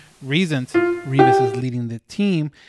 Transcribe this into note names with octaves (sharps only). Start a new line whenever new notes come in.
F4
G4